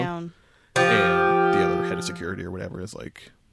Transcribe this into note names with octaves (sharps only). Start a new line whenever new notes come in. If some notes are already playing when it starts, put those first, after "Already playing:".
F3 G4